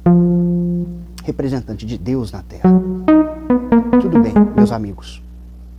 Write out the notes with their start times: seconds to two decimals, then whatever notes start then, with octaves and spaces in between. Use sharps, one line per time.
0.06 F3
2.64 F#3
3.08 D#4
3.50 B3
3.72 A#3
3.93 B3
4.15 A#3
4.36 G#3
4.58 G#3